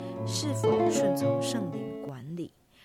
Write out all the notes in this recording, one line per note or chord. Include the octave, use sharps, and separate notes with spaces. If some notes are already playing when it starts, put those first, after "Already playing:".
Already playing: A#2 F#3 C#4
A2
A2
A4
A3 F#4
F4
D#4
C#3 C#4
A#2 C#4
C4
A3